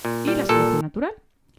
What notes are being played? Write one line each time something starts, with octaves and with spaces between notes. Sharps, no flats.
A#2
G3
A#2 A4